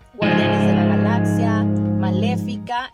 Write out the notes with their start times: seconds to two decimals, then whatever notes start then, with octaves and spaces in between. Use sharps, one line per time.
0.22 G#2 F3 G#3